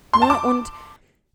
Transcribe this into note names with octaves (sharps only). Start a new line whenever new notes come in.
C6
A5
D6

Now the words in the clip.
Ne? Und